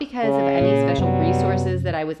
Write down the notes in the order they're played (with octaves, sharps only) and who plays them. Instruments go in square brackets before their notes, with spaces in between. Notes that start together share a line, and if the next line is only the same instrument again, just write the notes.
[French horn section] C#3
[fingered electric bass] A#2
[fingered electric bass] F#2 C3 [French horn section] F#3 G3 B3